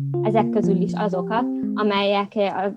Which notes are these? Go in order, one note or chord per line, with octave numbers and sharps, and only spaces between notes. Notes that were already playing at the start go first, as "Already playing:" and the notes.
Already playing: C#3
F4
A#3
F3
F3
G4
C4
G#3